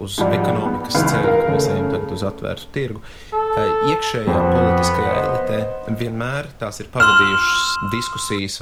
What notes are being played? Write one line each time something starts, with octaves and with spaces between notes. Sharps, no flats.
G#2 F3 G3
B3
C#2 E3 D#4 B4 F5
A#4 F5
C#3 A3
A4
F2 B3 C5 A5
C5 D#5
C6 E6 F6 E7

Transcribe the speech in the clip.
uz ekonomikas ceļu, ka mēs ejam tagad uz atvērtu tirgu, iekšējā politiskajā elitē vienmēr tās ir pavadījušas diskusijas,